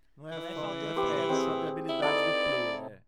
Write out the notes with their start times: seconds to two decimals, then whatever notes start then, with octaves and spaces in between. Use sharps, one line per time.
0.32 E3
0.96 G4 B4 C5
1.29 C4 G#4
1.89 E4
2.02 D#4 E4 A4 D5